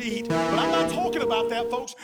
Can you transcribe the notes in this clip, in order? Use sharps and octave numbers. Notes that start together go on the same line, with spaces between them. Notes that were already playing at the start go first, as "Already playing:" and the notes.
Already playing: A#3
A#4
E3 A#4
D4
G4
A#3
A#4
A#4
A#4
A#4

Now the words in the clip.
eat. But I'm not talking about that, folks.